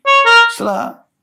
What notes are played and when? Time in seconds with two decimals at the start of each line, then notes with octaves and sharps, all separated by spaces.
0.07 C#5
0.26 A#4